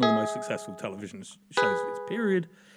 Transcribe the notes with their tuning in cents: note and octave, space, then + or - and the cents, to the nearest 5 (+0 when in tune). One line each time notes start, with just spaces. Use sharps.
G#4 +10 E5 -40
G#4 -10 B4 +0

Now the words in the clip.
of the most successful television s- shows of its period.